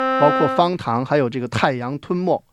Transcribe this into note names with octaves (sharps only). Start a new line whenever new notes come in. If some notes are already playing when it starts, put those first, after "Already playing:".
Already playing: C4